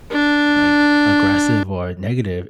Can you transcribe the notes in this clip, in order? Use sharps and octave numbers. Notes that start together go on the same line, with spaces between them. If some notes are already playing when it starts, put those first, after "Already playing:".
D4